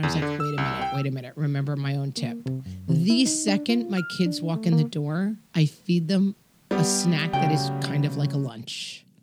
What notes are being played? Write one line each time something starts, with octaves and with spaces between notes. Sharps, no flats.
E2
D3
E6
C2
G5
A#3
C3
F#2
C3
E4
D#4
D4
F4
F6
D4
A3
A#3
G3 B3 G4
C#3 F#3 A3 G5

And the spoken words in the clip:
I was like, wait a minute, wait a minute. Remember my own tip. The second my kids walk in the door, I feed them a snack that is kind of like a lunch